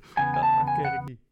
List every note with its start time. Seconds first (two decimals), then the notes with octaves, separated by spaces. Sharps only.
0.17 E2 C#3 B3 G#5
0.34 G#5
0.43 A5
0.67 G#5
0.85 F#5